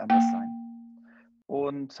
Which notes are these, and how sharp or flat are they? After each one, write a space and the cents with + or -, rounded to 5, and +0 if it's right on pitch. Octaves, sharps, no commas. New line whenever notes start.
A#3 +0 G5 +0